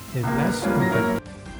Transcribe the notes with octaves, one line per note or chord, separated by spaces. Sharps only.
C#2 A#3
B4
G3 A#3 C#4 F4
A2 F#3 A#5 A#6
A#3 E4 A#4 C#5